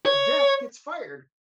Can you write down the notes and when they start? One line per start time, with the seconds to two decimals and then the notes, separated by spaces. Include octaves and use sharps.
0.06 C#5